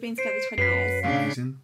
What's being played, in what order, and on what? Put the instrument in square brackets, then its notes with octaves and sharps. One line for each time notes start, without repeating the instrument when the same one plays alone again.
[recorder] C5 [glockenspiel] C7 D7
[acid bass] F#2 [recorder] B4 [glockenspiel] B6 C7
[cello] C#3 D4 [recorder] F5